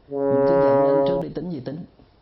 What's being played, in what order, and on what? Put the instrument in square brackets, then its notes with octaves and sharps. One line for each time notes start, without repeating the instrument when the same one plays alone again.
[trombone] C#3